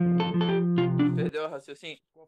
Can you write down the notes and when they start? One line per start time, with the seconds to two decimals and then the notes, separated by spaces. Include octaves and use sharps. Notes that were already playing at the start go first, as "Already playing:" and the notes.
Already playing: F3
0.20 A4
0.34 F3
0.41 A4
0.49 G4
0.77 C3 F4
0.99 D4